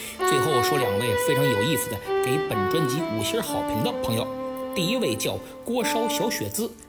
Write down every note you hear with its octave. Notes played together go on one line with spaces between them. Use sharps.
F#4
F#4
B4
G4
F#4
E4
D4
C4
D4